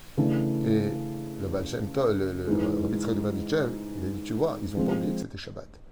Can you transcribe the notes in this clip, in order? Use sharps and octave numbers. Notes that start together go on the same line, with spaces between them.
C#3 E3 A3 D4
G#2 E3 G#3
F3 G#3 C4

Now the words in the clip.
Et le, Baal le, le, le de Berdichev, il a dit, tu vois, ils n'ont pas oublié que c'était Shabbat,